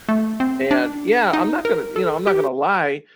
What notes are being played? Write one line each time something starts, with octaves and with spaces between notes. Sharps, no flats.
A3
C4
D4
D#4
A#4
A4
G4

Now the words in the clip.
And yeah, I'm not gonna, you know, I'm not gonna lie.